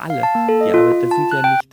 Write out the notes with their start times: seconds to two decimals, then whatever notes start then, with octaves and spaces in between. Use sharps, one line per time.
0.10 F5
0.23 A5
0.35 A#3
0.49 A4
0.61 D#5
0.74 F4
0.92 F4
1.11 A5
1.31 F#6
1.44 G5